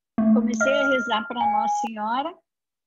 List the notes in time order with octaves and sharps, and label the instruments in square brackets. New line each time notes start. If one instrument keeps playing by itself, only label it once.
[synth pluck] A3
[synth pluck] D#5 [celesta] F6
[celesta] G#5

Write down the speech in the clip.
Comecei a rezar para Nossa Senhora